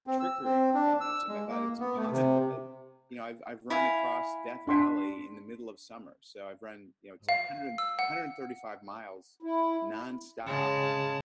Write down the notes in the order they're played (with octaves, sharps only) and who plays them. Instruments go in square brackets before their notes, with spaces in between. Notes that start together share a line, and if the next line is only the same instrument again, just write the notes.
[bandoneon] C4
E6
C4
D4
E6
G#3
A#3
B3
A3
C3
[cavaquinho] E4 F5 G#5
[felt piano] D4 C6 B6
[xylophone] F5
E6
F#5
[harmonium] E4
[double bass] C#3 [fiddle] G#3 A5